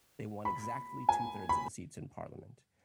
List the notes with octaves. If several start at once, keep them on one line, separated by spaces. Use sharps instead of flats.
B5
G#5
B5